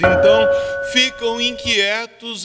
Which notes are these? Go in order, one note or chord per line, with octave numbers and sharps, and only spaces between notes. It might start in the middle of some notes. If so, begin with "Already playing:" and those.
C#5 F#6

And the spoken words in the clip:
então ficam inquietos